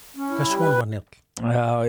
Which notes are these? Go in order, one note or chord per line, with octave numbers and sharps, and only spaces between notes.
C#4
E4
G3
B4